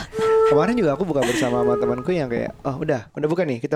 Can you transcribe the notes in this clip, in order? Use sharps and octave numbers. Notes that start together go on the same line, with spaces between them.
A4
G#4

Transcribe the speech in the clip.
Kemarin juga aku buka bersama sama temanku yang kayak, oh udah, udah buka nih, kita